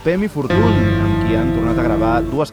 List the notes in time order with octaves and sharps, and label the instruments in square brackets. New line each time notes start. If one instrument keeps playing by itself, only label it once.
[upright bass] G1 [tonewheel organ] F2 D#3 E4 [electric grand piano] F3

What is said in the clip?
Pemi Fortuny, amb qui han tornat a gravar dues